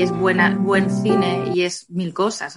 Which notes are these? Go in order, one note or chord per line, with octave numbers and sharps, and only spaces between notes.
A#2 G4
G3
C3 G3
C3 G4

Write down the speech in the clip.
es buena, buen cine y es mil cosas.